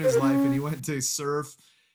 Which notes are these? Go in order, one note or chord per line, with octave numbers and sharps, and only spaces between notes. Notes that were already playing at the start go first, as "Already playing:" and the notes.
C5
A#4
C#4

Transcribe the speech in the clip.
in his life and he went to surf